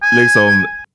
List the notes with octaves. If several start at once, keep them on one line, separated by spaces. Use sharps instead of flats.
G#5